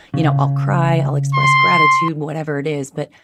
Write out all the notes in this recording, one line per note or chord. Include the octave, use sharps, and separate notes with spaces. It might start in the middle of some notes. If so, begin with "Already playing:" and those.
C#3
C6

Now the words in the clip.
you know, I'll cry, I'll express gratitude, whatever it is, but